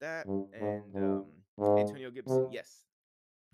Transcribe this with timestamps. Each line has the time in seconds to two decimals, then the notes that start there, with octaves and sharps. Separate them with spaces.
0.25 G2
0.59 G#2
0.92 G2
1.59 G#2
2.27 C3